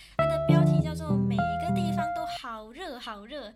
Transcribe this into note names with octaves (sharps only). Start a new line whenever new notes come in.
D2 E5
D3 F3
E2
B2 G3
E2 F5
B2 G3
C2 F5